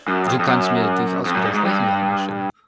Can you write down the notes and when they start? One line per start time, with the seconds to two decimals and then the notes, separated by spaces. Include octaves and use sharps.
0.08 F#2
0.27 F2
0.39 F2
0.47 F#2
1.25 F2
1.35 F#2
1.45 G2
1.54 G#2
1.65 G2